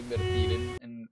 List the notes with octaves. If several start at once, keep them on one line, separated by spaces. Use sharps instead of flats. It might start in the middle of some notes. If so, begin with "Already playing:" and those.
G2 F#4
F#2
E2
F2